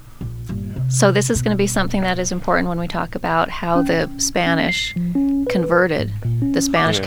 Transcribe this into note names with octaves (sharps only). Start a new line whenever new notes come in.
A#1
G1 A#2
C3
B2
C#4
C#4
C7
F3
C#4
B4
G#2
A#2
C#4
D6